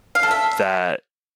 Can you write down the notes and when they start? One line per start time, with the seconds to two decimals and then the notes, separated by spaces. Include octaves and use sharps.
0.15 F5
0.23 A4
0.31 E5